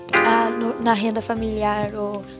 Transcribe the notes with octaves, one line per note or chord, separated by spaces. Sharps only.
G#3 B3 D4 F4 G4 G#4